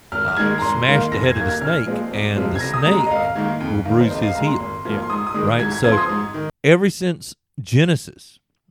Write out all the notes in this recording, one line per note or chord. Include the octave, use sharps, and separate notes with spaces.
G#1 F6
F6
G#2 D#3 G#3 G#6
A#5
G#1 C6
G#2 D#3 A#3
F1 A#6
G#6
D#2 D#3 A#3 G#6
G#6
A#1 F6
A#2 F3 G#3 C4
C2
C3 F3 G#3 C4
G#6
C2 A#6
D#6
C3 G#3 A#5
A#5
D#5
G#1 F5
G#2 D#3 A#3
F2
D#3 A#3
C5
C2 D#5
F5
A#2 G#3 A#5
C6
G#1
G#2 F3 A#3
C6
G#2 D#6
D#6
D#3 G#3
G#2 G#6
G#6
F3 C4 G#6
C6
D#6
G#2
D#3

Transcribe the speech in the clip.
uh smash the head of the snake, and the Mhm. snake will bruise his heel Yeah. right? So ever since Genesis,